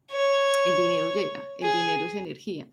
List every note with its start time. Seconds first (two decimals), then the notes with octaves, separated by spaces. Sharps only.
0.12 C#5
1.64 G#4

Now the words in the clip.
el dinero llega, el dinero es energía.